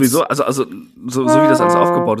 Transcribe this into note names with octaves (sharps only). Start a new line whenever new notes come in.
D#4
F3